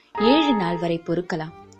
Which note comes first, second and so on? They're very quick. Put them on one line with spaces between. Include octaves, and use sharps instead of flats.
A#5 G#4 A4